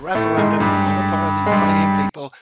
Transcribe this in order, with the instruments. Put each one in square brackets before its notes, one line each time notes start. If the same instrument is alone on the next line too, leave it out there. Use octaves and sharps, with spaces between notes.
[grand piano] A2 A3
G#2 G#3
G2 G3
G#3
G2 G3